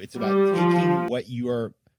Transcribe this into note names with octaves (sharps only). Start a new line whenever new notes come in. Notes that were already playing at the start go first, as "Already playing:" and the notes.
G3
F3